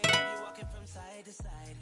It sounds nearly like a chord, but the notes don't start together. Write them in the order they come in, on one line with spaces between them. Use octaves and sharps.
E5 F#5 B5